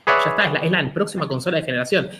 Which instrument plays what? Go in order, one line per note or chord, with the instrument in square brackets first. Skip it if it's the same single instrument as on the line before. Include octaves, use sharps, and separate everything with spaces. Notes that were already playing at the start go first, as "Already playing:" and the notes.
[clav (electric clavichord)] G#4 B4 C#5 D5 E5 F#5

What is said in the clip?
ya está, es la, es la próxima consola de generación.